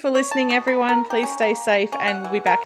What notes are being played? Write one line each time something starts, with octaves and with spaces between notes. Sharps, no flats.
C#5
A5
B2
B5
A#4
G4
C#4
A#3
C#4
F#5
E3
A#4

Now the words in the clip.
for listening, everyone. Please stay safe, and we'll be back